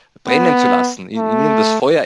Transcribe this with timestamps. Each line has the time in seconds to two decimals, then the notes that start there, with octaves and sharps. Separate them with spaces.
0.28 B3
1.17 A3